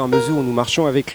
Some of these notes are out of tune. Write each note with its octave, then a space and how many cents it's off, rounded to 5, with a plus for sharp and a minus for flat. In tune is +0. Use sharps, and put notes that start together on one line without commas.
A#4 +5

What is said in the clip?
et à mesure où nous marchons avec